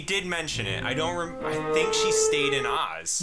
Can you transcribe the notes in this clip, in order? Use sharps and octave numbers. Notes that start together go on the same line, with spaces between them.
A1
C4
D#3
A4
G#4